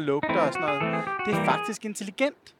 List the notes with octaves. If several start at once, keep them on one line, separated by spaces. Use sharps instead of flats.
D#4
E3 A3 C4 E4
F4
F#4
G#4
E3 A3 C4 A4
G#4
G4
F#4
E3 G3 A#3 G4
G4
G#4